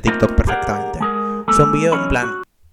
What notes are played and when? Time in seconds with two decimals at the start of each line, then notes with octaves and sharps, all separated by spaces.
0.07 A3 A#3 C4 D#4 F4 A#4
0.47 G4 G#4 A#4 D5 E5 F#5
1.00 G#3 G#4 A#4
1.48 G#3 A#3 A4
1.92 E3 F#3 C#4 D#4 C#5 B5
2.23 F#4